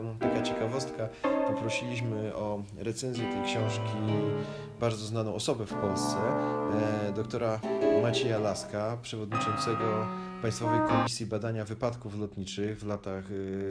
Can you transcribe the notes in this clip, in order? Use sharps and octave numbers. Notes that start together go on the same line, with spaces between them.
A#3 B3 D#4 E4 G4
C#4 D#4 C5 C#5 D#5 A5
G3 B3
A2 C4 B4 D6
D3 G#3 A#4
D2 B2 A3 D4
A3 C4 C#4 E4 G4
C#4 D4 E4 G4 G#4 C#5
G#2
G4
C4
D#3 E4 F5
G1 C4 D#6
F#3
D#4
A#2 C4 G#5 D6